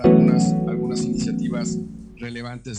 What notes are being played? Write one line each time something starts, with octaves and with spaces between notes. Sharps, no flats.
E3 F#3 A3 B3 C#4 F#4